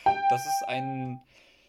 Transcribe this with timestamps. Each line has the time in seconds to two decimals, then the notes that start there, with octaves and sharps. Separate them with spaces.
0.06 G5